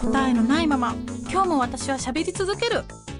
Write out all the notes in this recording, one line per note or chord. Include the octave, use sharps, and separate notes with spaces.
A3 B3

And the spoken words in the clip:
答えのないまま、今日も私は喋り続ける。